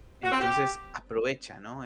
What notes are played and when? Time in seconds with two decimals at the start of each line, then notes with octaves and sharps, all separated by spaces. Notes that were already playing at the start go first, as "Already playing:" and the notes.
0.24 F#4
0.32 C4
0.40 G4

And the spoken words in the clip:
entonces aprovecha, ¿no?